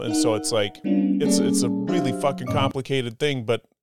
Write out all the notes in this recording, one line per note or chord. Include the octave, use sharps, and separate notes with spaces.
D#4 A#4 E5 F#5
G3 B3 C#4 D4 F4
G3 A#3 C#4 G#4 A4 D5
F#3 D4 G4 C5 E5 F5
G2 A#2 C#4 D#5 D6 C#7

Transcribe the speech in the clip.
And so it's like it's it's a really fucking complicated thing but